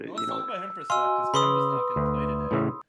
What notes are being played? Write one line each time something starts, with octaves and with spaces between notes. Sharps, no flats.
E6
F#4 D#5 F5 G#5 C6 E6
C#3 B4 B5 C6 D#6
D2
A2 C#3 E3